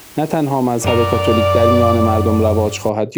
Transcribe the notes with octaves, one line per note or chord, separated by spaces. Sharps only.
F#2 A#4 D5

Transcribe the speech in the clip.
نه تنها مذهب کاتولیک در میان مردم رواج خواهد